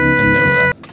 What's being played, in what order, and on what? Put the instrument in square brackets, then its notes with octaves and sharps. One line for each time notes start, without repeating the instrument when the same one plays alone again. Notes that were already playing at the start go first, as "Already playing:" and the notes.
Already playing: [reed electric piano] C#2 C#3 F3 B3 D#4 [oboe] B4
[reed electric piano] F2 C#3 F#3